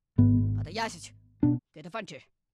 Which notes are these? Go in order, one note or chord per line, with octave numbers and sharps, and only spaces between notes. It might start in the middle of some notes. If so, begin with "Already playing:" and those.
G#1 G#2 B3
B2 D4